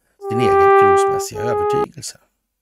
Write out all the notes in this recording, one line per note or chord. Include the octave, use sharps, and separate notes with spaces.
G4
G#4